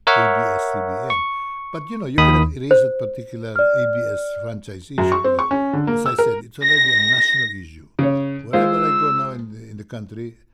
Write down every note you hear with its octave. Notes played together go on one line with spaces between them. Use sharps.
A#4 C#5 E5 F#5
C#6
D#2 D#3 B5 D#6
C5
D5 F6
F#2
C#6
C4
C#6
C#4
D3
A#3
E6
A#4
A#6
C#3 C#5
G#3 F4 C5 E6